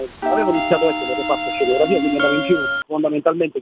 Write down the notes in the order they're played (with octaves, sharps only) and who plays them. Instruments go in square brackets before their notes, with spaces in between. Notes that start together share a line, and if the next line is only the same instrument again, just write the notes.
[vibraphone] D#4 A#5 E6 [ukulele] G4 E5
[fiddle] F5
[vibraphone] C#4
[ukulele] C#5 [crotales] F6